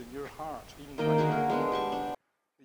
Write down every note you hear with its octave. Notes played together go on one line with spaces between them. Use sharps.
D#3 A#3 D#5 G5
D3 A#3 F#4 G#4
A#4
G#3 B3 D4
G4 A5 C#6
D4